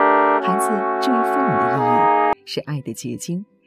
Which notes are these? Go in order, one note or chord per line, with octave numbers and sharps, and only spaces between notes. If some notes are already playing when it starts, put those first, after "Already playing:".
Already playing: A3 D4 G4 A#4
A3 C#4 F#4
A#3 D#4 G#4